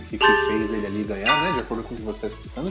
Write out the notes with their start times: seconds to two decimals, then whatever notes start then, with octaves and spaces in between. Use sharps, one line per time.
0.21 G4 G#4 A5 C6 G6 A6
1.26 A#5 D6 F#6 B6 D#7 F7